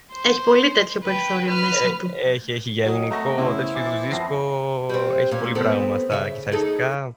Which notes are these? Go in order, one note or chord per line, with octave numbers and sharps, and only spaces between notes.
C5
B4 G5
B4 F6
F#3 A#4 D#5
A3 B3 A#5 C#6 A#6
C#3 A3 C#4 E4 C5
E3 D6 A6 C7
F2 B3 A4 B5 A#6 C7
G3 C4
A#2 C#4
B3 C4 A4
C#3 C#5 E5
D#4 G#4 A4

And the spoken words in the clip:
Έχει πολύ τέτοιο περιθώριο μέσα ε, του. Έχει, έχει για ελληνικό τέτοιο είδους δίσκο. Έχει πολύ πράγμα στα κιθαριστικά.